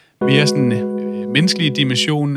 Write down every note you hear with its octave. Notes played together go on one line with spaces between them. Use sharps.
G#3 F#4 B4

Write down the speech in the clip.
mere sådan øh, menneskelige dimension.